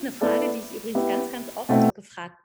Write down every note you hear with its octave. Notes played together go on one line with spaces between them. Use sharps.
B3 E4 A4 D5
B3 E4 G4
B2 A3 C4 E4